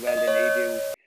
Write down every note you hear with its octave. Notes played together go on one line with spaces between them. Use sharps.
D#5
D#5
C#5